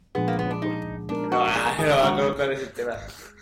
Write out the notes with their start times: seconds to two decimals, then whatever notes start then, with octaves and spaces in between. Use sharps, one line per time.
0.15 A#2 F3 G#3 B3 D4 G#4
0.28 A#3
0.39 B3
0.50 D4
0.62 D#4
1.09 G#3 B3 D4 D#4 A#4
1.32 F#4
1.55 G#4
1.79 G#4
1.93 G#4
2.02 D#3 G#3 D4 F#4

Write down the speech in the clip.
No me acuerdo. No, ah, no me acuerdo cuál es el tema.